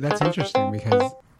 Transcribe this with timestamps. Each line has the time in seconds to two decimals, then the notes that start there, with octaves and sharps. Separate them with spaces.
0.11 G#3
0.21 F#3
0.25 F3
0.40 G3
0.55 C4
0.92 B3
1.00 C4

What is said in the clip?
That's interesting because,